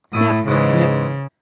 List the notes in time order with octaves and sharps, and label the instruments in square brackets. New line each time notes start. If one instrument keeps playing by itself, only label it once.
[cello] A2 [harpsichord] A3 E4 D#6
[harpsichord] G#2 E3 G#3 [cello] C#3